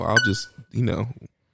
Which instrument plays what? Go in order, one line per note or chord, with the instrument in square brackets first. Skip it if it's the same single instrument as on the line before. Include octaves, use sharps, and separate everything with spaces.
[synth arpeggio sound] F#6